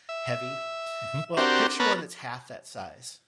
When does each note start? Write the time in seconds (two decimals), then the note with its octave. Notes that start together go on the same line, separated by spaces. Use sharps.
0.09 E5
1.37 C4 D4 F#4 G4 A#4 C5
1.80 B3 A#4 B4 C#5 A5